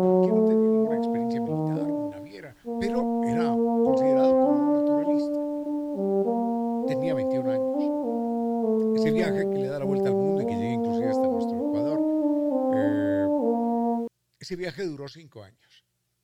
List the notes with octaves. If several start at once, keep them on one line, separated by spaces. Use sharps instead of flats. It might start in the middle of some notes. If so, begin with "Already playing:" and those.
Already playing: F#3
A3
A#3
D#3
D4
A#3
C4
D4
D4
D4
G3
A#3
C4
C4
D4
A#3
A3
G3
G3
A#3
C4
A#3
D4
D#4
D4
C4
D4
A#3